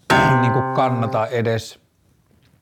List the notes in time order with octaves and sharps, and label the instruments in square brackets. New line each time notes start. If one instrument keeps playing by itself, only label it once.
[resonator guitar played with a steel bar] C3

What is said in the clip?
niin kuin kannata edes